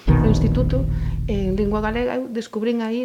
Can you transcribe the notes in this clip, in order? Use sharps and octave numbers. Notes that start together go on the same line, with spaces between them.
E1 A#1 B2 D#3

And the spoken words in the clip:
no instituto, en lingua galega, eu descubrín aí